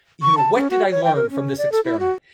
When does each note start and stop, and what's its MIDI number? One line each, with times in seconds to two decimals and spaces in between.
0.22 0.35 85
0.37 0.51 81
0.56 0.68 61
0.71 0.84 66
0.91 1.04 73
1.04 1.14 79
1.16 1.30 70
1.30 1.55 61
1.58 1.71 74
1.72 1.80 69
1.85 1.99 64
2.00 2.10 66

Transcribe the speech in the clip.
You know, what did I learn from this experiment?